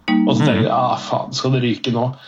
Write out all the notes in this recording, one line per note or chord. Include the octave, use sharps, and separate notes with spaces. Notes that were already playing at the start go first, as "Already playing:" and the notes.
G3 A#3 D#4